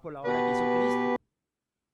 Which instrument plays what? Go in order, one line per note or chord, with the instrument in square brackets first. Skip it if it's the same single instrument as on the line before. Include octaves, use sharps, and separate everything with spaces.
[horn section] B2 B3 G4 B4